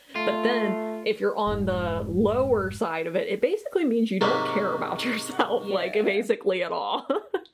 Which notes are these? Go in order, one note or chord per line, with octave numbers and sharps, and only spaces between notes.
A3 F4
F1 G#2
G#2 C3 F#3 A#3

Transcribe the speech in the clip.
But then if you're on the lower side of it, it basically means you don't care about yourself like basically at all.